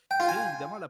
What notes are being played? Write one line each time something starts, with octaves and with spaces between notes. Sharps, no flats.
G5
F4
G#5